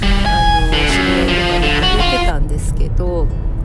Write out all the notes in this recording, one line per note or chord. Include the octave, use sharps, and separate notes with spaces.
G3
G#5
D3
F#2
F3
D3
F#4
F4